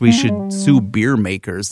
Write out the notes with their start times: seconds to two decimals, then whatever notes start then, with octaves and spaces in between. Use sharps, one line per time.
0.07 A#3
0.18 C#4
0.28 G#3
0.39 G3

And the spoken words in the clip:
We should sue beer makers.